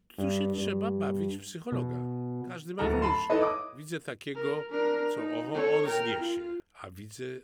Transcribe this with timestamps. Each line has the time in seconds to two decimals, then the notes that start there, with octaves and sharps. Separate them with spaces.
0.18 G2
0.58 G2
1.72 B2
2.79 D1 A4 A#5
3.02 A5 B5 C6
3.30 D#4 E4 A4 B4 C#5 D#5
3.42 D6 D#6
4.35 A#4
4.70 D4 A#4
5.16 D#4
5.54 A4 C#5
5.86 A#4 G5
6.18 F4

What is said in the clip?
tu się trzeba bawić psychologa. Każdy ma różnie. Widzę takiego, co oho, on zniesie, a widzę